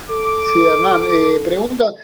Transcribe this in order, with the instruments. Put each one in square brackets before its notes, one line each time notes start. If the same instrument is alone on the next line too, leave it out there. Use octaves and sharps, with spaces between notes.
[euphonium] A4 [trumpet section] D6